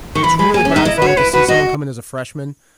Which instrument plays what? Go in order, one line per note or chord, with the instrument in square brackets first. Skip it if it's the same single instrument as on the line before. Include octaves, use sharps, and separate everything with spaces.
[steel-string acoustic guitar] D#3 [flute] C#6
[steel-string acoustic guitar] E3 [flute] B5
[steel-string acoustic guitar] G#3 [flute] B5
[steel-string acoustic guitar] A#3 [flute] G#5
[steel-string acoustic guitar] C#4
[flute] E5
[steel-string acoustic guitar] D#4
[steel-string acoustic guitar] E4 [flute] D#5
[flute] B4
[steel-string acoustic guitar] F#4 [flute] C#5
[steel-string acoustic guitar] E4 [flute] B4
[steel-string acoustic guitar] F#4 [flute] B4
[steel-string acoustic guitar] F#4 [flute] D#5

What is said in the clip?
it's really gratifying to see someone come in as a freshman,